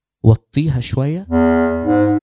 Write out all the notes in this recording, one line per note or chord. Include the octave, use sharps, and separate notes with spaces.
E2
G#2